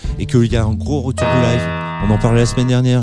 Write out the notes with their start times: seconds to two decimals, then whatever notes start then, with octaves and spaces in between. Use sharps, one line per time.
0.04 D3
0.50 F2 A3
1.18 E2 D#5
2.00 D1